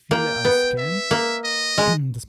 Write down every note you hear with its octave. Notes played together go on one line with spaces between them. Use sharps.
A#3 G5
B3
E5
A#3
D#5
G#3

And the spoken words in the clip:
viele als Scam. Das